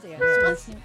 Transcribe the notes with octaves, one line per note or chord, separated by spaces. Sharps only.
B4